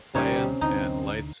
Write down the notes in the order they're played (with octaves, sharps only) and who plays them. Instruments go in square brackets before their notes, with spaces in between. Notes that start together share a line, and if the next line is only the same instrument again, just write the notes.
[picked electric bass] D2 [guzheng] C3 D#4 C#5 [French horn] G3 [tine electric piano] C#4
[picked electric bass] D2 D3 D4 [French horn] C4 [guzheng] D#4